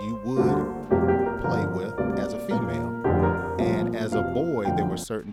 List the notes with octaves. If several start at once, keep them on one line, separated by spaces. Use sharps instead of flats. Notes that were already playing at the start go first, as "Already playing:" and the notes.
Already playing: C5
D2 D3 G3 A#3
F1 F2 C3 G3 A#3 G4
G4
A#4
G1 G2 D3 F3 A#4
D2 C3 G3 A#3 D5
A#1 A#2 A#3 A#4
F1 F2 D3 G4
A#4
C2 A#2 F3 A#3
F2 C3 F3 A#3 F5
F1 F2 D3 F3 A#3 G5